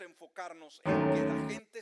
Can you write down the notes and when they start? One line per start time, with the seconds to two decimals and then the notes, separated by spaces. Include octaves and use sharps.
0.86 D#2 D#3 F#3 A3 C#4